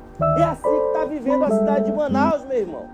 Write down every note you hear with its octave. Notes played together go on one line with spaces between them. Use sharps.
D2 D#3 D5 E5 E6
A4 C5 D5 B5
C4 C5 B5
G3 G#3 A4 E5
F#2 G#3 C4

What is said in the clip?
É assim que está vivendo a cidade de Manaus, meu irmão.